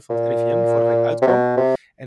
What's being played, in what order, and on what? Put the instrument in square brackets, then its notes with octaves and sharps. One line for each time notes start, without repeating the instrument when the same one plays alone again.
[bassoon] A#2
C3
B2
C3